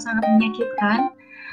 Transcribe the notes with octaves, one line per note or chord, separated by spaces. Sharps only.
D#5 G5
F#4
C5
G#5
F4 G5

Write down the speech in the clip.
sangat menyakitkan.